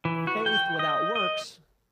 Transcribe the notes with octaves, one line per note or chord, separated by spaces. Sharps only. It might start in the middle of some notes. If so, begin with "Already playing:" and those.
E3
F#4
G5
D#5
D#5